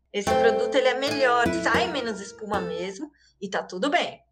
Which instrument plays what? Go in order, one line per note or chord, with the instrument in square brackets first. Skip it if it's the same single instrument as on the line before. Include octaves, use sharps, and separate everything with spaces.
[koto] A3 C4 [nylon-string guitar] C5 G5
[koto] A2 G#5
[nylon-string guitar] E4 [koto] B4
[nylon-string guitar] A#4
A4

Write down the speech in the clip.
Esse produto ele é melhor, sai menos espuma mesmo e tá tudo bem.